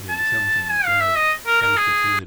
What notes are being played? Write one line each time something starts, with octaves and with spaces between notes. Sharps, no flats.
A5
G#5
F5
E5
D#5
A#4
A#4
G#4